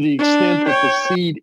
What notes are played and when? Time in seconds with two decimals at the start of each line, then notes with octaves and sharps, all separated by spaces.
0.19 D4
0.66 C#5 G5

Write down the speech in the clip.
the extent that the seed